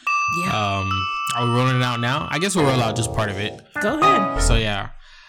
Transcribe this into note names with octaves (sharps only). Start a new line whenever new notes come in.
D6 E7
E6
A1 D#2 G#4
D4 G#5 A5
B2 E3 C#4 D#6
E1 A4 A#4